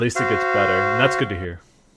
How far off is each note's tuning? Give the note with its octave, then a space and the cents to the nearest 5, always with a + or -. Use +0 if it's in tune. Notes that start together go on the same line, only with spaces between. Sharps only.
F#4 +0 C5 -5 F5 -25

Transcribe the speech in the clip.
least it gets better, and that's good to hear.